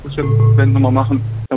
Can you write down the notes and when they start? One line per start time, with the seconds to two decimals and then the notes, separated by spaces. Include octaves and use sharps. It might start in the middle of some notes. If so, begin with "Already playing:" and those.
0.06 C#3
0.23 A2
0.40 A2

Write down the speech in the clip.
Prozent nochmal machen. Da